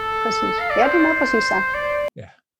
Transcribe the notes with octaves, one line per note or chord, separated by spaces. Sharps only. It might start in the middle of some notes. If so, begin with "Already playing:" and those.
Already playing: A4
F5
D5
C5
D5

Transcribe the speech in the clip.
Præcis. Ja, det er meget præcis sagt. Ja.